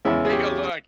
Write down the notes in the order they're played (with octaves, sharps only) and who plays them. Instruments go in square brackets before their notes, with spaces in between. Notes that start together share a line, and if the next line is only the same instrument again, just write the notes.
[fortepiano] E2 C#3 G#3 C#4 E4
G#4
G4